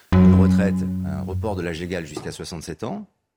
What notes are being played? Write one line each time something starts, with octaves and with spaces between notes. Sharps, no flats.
F#2